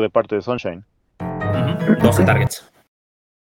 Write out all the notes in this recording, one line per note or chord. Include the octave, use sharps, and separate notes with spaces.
F1
G1 G#2 D#5 A#6
E3 A3 A4 G#5 F6
E3 B4 G#6
F1 C2 G2 C#4 A#5
C3